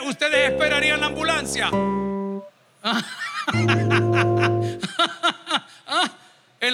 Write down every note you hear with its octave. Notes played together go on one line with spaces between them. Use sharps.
C#2 C5 E7
G3 B5
G1 A2 F4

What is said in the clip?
¿Ustedes esperarían la ambulancia? En